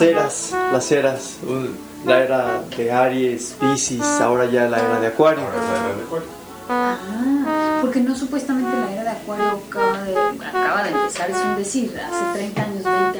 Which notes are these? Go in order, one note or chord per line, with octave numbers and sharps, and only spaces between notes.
G#4
F#4
F4
F#4
G#4
D4
B3
A#3
B3
D#4
F#4
G#4
A#4
G#4
F#4
G#4
F#4
F4
F#4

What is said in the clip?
eras, las eras. La era de Aries, Pisces, ahora ya la era de Acuario. Ahora es la era de Acuario. Ah, porque no supuestamente la era de Acuario acaba de, acaba de empezar, es un decir, hace 30 años, 20